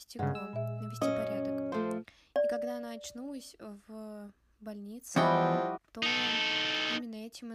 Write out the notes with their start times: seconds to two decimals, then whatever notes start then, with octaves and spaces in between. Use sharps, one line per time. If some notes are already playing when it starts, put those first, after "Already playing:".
0.19 G2 C#3 G#3 F#5
0.35 E6
0.53 A#2 E5
1.01 F#2 C#4 D#5
1.72 F3 A3 C5
2.36 D5
5.16 E2 F3 G3 E4 F#4 D#5 G5
6.03 D#4 A4